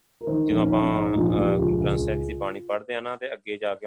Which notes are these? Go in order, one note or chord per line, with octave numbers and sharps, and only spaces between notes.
A#4
D#3 C5
A#1
C#4
D#3 D#4
C#4
G#2 D#4
A#1 F4
F4
A#1 G4
C#2 F4
C#2